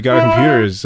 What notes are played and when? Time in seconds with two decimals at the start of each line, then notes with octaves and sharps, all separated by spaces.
0.11 E4
0.27 E4
0.36 F4